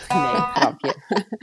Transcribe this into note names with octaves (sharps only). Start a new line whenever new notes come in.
B3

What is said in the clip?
Nee, grapje.